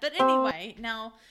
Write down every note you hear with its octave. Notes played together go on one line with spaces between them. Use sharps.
C4